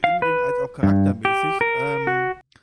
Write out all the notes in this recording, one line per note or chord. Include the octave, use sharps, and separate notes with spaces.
F5
B4
G2
G4
A#4
F#4